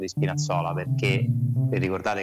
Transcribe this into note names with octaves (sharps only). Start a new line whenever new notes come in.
D3
C3
A#2
C3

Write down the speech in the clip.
di Spinazzola, perché ricordate